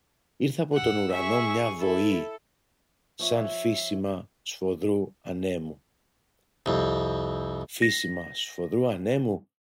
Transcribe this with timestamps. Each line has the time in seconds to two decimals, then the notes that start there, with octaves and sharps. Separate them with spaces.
0.74 F#5 E6
1.12 G#4 E5 C#6
1.80 E4 A4
3.19 F3 C#5 E5
6.66 C2 F2
7.82 A#6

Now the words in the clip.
ήρθε από τον ουρανό μια βοή, σαν φύσιμα σφοδρού ανέμου. Φύσιμα σφοδρού ανέμου